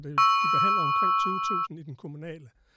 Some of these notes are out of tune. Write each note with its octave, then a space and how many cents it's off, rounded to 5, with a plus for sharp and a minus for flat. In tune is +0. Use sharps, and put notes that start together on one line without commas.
C#6 +0 E6 +0